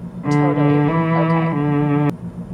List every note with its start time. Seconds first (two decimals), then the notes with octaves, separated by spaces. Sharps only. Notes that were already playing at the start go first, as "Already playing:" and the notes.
0.25 D3
0.56 D3
0.88 E3
1.51 D3